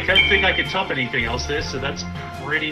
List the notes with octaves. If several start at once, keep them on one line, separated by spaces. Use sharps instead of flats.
C#7 D7 G7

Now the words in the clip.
don't think I can top anything else there, so that's pretty